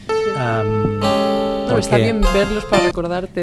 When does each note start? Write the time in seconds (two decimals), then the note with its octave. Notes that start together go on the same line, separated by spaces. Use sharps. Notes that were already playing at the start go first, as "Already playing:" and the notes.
0.09 A4
1.02 G#3 C#4 G4
2.23 G#4 C5 F5
2.73 F4 D5 D#5 A5 D6